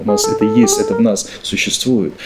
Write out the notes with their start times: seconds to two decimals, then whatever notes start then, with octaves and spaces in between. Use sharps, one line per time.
0.08 G#4
0.24 A4
0.41 A4
0.63 G4
0.73 G#4
0.82 A4
0.92 A#4